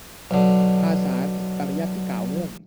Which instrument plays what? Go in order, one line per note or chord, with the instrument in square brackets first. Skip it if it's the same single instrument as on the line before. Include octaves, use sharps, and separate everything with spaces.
[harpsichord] B1 D3